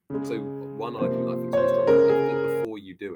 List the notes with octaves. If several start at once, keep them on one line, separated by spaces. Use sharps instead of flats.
C#3 G#3
C3 F3 A#3 C5
C#5
C5
C#3 G#3 A#4
G#4